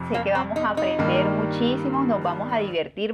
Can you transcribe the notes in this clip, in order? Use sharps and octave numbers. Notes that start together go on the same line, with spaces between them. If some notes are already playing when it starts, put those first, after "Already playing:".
Already playing: F2 C3 F3
A#3
C4
D#4
D#4
G2 D#3 G3 A#3